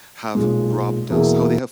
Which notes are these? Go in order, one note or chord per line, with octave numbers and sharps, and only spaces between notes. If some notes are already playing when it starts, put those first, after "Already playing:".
B1 A#2 G#3
E2 B2 A#3 E4 G#4